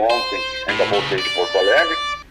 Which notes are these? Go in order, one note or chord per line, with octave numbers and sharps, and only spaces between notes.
C5
A2
C#3 A3
D5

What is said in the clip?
ontem ainda voltei de Porto Alegre